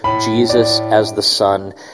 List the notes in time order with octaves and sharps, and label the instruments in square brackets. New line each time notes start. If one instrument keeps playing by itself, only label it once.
[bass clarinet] A2 [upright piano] B5
[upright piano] D5